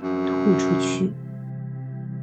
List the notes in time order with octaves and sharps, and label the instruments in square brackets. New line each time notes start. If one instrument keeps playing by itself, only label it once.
[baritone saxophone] F#2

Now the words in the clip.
吐出去。